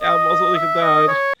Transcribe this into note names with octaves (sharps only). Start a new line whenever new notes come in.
D#5
E5
D#5
C#5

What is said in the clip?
Jeg, altså, det er